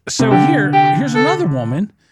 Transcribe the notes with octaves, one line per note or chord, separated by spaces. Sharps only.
C3
D3 G4
G4
A4